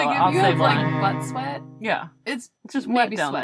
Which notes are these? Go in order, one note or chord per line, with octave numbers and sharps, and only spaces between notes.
C3 D#3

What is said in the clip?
like I'll you say have mine. like butt sweat, yeah, it's it's just maybe wet down sweat.